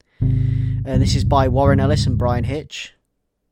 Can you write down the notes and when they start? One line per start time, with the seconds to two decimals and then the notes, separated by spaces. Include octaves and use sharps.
0.22 G#1 C3
0.94 E1 B1 G2 C3
1.65 D#1 G#2 C#3 G3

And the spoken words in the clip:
Uh, this is by Warren Ellis and Bryan Hitch.